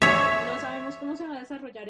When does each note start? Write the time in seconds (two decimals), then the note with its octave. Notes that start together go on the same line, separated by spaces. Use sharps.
0.02 C#5 E5